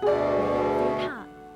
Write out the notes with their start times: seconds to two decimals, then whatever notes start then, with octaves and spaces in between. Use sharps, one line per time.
0.02 D2 B2 G#4 D5